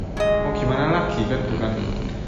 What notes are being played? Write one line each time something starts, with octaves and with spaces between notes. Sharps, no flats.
F#3 G#3 D#5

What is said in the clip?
Mau gimana lagi kan bukan Mm-mm.